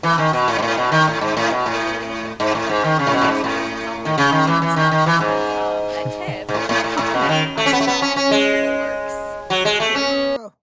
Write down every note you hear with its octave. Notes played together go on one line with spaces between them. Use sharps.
E3
D#3
B2
A2
G#2
A2
B2
D#3
A2
G#2
A2
B2
A2
G#2
A2
G#2
D#3
C#3
A2
B2
A2
G#2
A2
D#3
C#3
D#3
E3
E3
D#3
D#3
E3
G#2
G#2
A2
A2
A2
A2
B2
C#3
D#3
A3
C#4
B3
A3
B3
C#4
C#4
G#3
F#3
G#3
A3
C#4